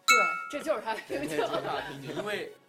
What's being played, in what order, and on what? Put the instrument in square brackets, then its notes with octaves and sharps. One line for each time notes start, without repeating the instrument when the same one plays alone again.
[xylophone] E6 F6 C#7 E7